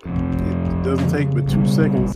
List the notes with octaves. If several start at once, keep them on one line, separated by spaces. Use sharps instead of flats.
F2 C3
C#3
B2 G3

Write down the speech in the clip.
it doesn't take but two seconds,